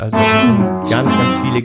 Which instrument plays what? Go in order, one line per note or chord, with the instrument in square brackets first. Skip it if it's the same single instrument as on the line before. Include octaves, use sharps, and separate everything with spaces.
[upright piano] F#2 [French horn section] A3
[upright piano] F#2
F#3
D#3
[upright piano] F#2 [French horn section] C4
[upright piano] D#3